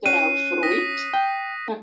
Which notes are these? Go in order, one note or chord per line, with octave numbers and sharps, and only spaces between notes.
C#4 F#6 C7 D#7
D#6 A#6 B6
G5